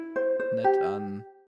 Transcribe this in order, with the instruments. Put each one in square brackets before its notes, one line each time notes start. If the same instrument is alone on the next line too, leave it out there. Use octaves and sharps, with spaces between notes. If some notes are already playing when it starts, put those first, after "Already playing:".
Already playing: [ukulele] E4
C5
C5
G4